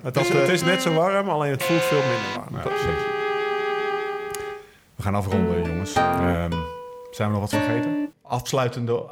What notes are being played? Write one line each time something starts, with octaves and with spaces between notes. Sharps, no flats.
F4
C4
B3 F4 C5
G4 G#4
F#3 A3
D4
F2 C3 A#3 D#5 G5
B4
D4 D#4 C#5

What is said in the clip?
Het, Dat, is, het eh, is net zo warm, alleen het voelt veel minder warm. Ja, Dat- precies. We gaan afronden, jongens. Ehm, zijn we nog wat vergeten? Afsluitende,